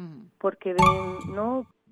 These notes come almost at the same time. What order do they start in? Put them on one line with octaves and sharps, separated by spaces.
A5 C#6 D6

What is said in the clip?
porque ven, ¿no?